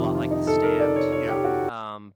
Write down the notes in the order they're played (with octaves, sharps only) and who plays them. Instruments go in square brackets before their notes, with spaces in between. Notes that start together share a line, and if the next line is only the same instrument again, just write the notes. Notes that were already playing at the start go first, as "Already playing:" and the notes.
Already playing: [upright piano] F2 C3 D#3 G4
F4
D#4
A4
A#4
D5
C#5
C#5
G4
F#4